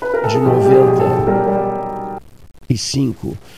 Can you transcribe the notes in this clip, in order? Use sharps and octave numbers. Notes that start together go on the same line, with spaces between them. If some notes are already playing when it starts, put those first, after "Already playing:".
B4
A#4
A4
G#4
B1 G4
G3 G4
G#4
B1
A4
B1
G3 A#4
G3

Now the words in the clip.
de 95